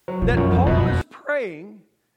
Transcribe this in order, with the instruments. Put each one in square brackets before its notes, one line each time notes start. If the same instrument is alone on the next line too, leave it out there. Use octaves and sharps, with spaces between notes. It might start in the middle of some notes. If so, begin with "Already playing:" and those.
[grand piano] F#3
[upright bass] B2 [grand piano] F3
[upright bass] F2
[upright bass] F#2 [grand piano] F3
[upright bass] F2 [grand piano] F3
[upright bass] F2 [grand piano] B2